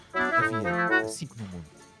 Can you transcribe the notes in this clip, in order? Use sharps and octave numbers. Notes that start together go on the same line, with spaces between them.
F#3 B3 D4 E4
E4
A2 D#4
E4
F3 A3 D#4
E4
A2 E4 F#4